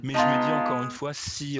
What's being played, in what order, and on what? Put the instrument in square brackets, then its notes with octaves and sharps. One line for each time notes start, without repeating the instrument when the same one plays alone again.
[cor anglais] G#3 [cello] B3 [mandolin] D#4 F4 [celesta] D#5 A5 C6